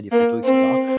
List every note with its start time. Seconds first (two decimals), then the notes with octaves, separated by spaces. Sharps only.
0.12 A#3
0.43 C4